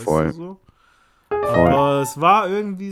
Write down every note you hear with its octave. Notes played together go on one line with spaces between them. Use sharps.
G#4
D5
D#5
F5
A5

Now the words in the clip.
du voll. So? Voll. Aber es war irgendwie